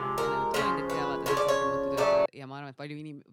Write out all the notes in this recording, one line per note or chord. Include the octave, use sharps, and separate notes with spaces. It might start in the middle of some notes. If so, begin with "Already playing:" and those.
Already playing: C3 F3 G#3
A#4
C#3 F3 G#3 C5
B4
C#3 F3 C#5
D5
C#5
C#3 F#3 A3 D5